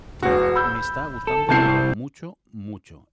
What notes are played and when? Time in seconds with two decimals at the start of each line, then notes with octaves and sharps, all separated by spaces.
0.22 E1 F#4
0.55 B5 E6 G6
1.27 A4
1.49 C3 C4 E4 A5 G6 C7